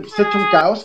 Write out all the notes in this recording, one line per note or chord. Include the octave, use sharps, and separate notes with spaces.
G#4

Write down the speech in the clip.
pues, se ha hecho un caos,